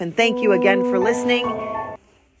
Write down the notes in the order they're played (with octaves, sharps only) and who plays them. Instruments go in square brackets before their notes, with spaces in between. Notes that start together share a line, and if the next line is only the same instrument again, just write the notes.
[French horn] B3
[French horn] B3 [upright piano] A5
[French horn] A3 [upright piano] C#6
[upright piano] A5